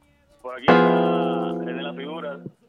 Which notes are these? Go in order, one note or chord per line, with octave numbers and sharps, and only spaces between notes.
F3 B3 E4 F4 G#4 C5